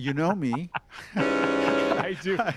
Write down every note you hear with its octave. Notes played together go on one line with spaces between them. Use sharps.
G#2 E3 G3 C#4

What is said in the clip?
You know me. I do.